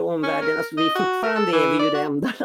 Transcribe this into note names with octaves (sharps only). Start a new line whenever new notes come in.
C#4
A#4
D#5
F#4
A#4
A4
E3
D5
F#4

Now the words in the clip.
och omvärlden, alltså vi fortfarande är vi ju det enda